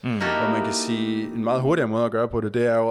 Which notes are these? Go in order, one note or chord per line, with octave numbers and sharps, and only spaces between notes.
A#3 D#4 E4 F#4 G4 A4